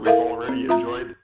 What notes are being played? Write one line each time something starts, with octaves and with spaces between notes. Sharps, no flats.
E4 A4 A#4 E5 F5
C4
F4 E5 A#5